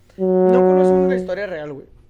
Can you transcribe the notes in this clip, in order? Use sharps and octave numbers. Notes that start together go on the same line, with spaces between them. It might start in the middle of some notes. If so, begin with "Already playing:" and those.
F#3